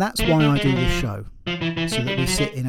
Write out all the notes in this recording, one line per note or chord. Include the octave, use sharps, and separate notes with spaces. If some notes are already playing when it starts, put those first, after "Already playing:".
A3
A#3
A3
G#3
F#3
F3
F3
E3
E3
A3
G3
F3
F#3
G#3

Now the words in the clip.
that's why I do this show, so that we sit in